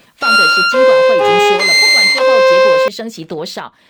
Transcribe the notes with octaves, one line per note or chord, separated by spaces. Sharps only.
F6
C5
G#4
C7
C5